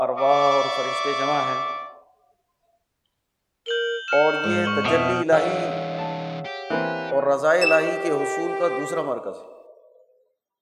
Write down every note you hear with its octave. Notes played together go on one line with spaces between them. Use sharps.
D5 E5 C#6 D6
A#4 G6 F#7 G7
F6 C#7 E7
G#2
C#6 F6 F#7
F2 B2 E5
E3 D4 G#4 C#5 F5 F#5 E6
A5
G4
E3 A#3 C4 G#5 B5 F#6
G4 E7